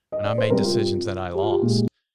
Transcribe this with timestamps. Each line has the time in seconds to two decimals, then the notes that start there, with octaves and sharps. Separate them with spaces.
0.12 D#5
0.24 D5
0.38 C5
0.50 C3 G3 A#4
0.57 G4
0.64 F4
1.34 G4
1.43 F4
1.50 G4
1.62 A#2 G#3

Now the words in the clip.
when I made decisions that I lost,